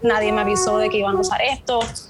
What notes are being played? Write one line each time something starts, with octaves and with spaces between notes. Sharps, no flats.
A#4
F#4
F#4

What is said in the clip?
Nadie me avisó de que iban a usar esto.